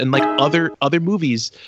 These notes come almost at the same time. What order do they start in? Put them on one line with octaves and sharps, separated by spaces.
D#4 G#4 E5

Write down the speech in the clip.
And like other other movies